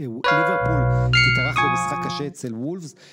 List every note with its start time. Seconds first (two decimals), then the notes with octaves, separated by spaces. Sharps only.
0.24 B4 C#5 F5
0.62 B1
1.13 F6 C7 C#7
1.56 F3 G#5 C#6 D#6